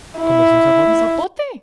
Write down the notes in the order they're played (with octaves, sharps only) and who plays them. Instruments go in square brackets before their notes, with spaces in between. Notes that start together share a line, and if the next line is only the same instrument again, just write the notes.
[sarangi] E4